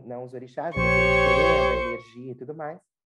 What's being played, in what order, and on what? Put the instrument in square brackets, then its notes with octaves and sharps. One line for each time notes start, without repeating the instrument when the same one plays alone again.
[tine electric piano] A#1 [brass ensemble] G4 C#5 [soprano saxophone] C5 [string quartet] C#6